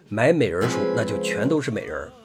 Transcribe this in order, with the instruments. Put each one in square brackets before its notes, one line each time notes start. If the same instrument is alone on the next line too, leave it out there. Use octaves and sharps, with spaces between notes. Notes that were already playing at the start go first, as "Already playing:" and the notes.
[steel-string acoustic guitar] C#3 F3 G#3 C4 B4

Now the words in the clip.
买美人书，那就全都是美人；